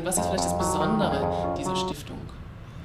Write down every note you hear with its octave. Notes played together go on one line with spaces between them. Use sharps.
F2 C5
F2
F#3
D#3 A#4
F2
G#4
F2
C#4 F4
F#3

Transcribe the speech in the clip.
Und was ist vielleicht das Besondere dieser Stiftung?